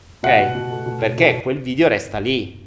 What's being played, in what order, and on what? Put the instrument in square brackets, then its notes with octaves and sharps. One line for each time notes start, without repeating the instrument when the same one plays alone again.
[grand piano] B2 [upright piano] F#5
[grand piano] B2
B2
A3
B2
B2
B2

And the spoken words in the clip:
ok? Perché quel video resta lì.